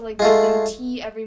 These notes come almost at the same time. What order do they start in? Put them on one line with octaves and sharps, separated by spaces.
G#3 F4 A3